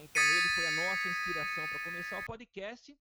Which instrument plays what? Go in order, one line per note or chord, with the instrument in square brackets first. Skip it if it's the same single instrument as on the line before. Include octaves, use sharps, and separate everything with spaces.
[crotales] D#6 G#6 A6 B6 C#7 D#7